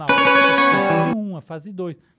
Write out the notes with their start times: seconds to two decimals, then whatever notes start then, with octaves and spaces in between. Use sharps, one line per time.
0.09 C#4 B4
0.18 C#5
0.25 C#4 B4
0.35 C#5
0.41 C#4 B4
0.58 B3 C#5
0.73 G3
0.90 E3